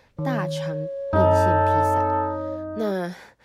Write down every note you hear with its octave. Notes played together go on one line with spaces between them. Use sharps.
D#3 C#5
F#2 C4 D#4 A4